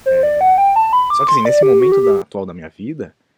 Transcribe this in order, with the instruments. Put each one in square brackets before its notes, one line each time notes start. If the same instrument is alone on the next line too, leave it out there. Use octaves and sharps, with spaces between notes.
[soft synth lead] C5
D5
F#5
G5
A5
B5
D6
C6
D5
G4
F#4
G4
G4